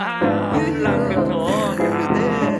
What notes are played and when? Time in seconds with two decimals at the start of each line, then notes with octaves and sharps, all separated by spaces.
0.21 G#1 G#2 F3 B3 D4
0.51 E2 D3 A3
0.84 F1 E2 C3 G#3 D4
1.15 D2 D3 G#3 C4 E4
1.46 E2 D3 G#3 C4
1.78 G#2 F3 B3 E4 G#4
2.10 E2 C3 F3 G#3
2.40 A2 G#3 D4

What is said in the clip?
아 유유. 플랑크톤. 야 네.